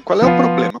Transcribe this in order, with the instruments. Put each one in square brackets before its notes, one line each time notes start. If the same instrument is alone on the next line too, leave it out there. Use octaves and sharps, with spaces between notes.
[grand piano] F3 B3 F4